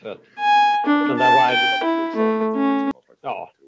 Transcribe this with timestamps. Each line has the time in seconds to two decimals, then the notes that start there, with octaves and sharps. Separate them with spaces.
0.40 G#5
0.86 D4
1.19 A5
1.50 G5
1.83 E4
2.16 A3
2.55 C#4